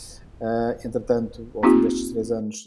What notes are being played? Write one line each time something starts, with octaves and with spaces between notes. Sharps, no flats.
A#3 C4 D#4 F4 G4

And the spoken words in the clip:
Uh, entretanto, ao fim destes três anos,